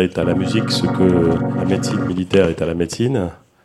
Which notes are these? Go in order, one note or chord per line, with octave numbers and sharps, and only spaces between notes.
A#2 C#3 F#3 A#3 B3 C#4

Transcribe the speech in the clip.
est à la musique ce que la médecine militaire est à la médecine.